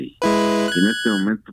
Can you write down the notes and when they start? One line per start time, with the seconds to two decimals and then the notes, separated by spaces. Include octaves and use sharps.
0.22 G#3 E4 B4
0.68 F#6 G#6